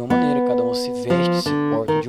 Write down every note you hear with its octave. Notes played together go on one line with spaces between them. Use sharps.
B3
F3
D3
D#3